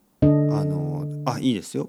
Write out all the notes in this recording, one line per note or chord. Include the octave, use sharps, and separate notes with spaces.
D3 D4 A4 D#5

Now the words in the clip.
あのあいいですよ。